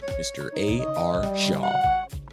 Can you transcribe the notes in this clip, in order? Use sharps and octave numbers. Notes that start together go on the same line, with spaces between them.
C#5
D#4
D#5
G3
F#5